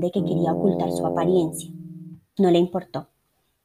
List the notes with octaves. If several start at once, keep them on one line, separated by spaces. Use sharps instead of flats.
F2 D#3 F3 D#4